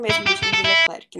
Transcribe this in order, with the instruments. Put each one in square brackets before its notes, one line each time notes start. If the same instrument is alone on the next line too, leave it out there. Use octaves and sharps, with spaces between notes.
[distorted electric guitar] E4
G4
A4
A4
E4